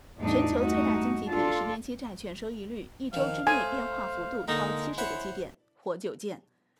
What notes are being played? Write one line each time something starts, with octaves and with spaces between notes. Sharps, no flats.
E2 A2 G3 D4 D#4
G2 A3 D#4 F#4
D4 F4 A4
D#3 F3 F5
A3 C5 G#5
D3 G#3 A#3 D#4
E4 C5 C#5 F#5